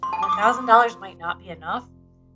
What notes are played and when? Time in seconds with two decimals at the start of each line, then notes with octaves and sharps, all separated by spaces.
0.03 C6
0.13 A5
0.23 D6
0.32 D#6
0.42 C6